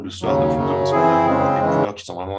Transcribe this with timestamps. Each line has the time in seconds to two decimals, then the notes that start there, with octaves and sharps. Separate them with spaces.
0.22 D#2 C#3 F#3
0.56 F#2 C#3 F#3
0.92 E3 C4 E4 G#4
1.26 C#3 G#3 C4
1.61 C#3 E3 G#3